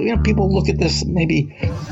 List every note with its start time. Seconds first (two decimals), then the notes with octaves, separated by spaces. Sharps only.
0.15 D2